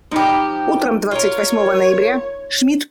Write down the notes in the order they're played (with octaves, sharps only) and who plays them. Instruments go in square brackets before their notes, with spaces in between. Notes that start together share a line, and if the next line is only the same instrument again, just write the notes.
[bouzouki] F3 G4 [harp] D#4 B5
[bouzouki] F4 A#4 [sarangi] C#5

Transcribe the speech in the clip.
Утром 28 ноября Шмидт